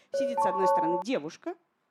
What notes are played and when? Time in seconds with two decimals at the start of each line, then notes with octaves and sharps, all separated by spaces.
0.14 C#5
0.37 A5 C#6
0.63 C#5